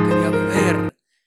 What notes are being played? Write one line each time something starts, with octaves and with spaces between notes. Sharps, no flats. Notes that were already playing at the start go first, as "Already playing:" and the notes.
Already playing: G#2 F3 G#3
C5
A#4
G#2 F3 G#3 A#4